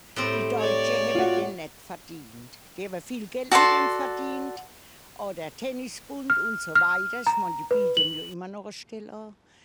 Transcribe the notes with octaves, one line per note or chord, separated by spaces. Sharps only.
A2 G3 C4
C#5 D5
F4 F#4
F#4 A4 D5 C6
F6
F6
A#5
B4
F#7